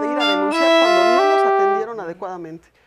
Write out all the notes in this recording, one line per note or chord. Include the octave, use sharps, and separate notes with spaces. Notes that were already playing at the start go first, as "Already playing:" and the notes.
Already playing: D4
F5
E4 E5
F4
G4